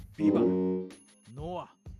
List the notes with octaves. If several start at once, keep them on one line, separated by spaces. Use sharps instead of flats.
G#2
G2
A#2
F#2